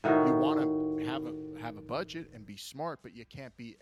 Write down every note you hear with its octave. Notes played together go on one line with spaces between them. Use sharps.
A2 D#3 F#4